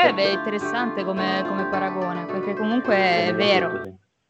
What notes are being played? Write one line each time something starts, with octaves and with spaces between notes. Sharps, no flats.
D3 A3 E4
G4
F4
D3 A3 G4
F4
E4
D3 A3 C4
B3 C4
F4
G4
D3 A3 A4
B4
D5
B4
B2 A3 A4
B4
C5
D5
B2 A3 C5
B4
A4
G4
B2 A3 A4
G4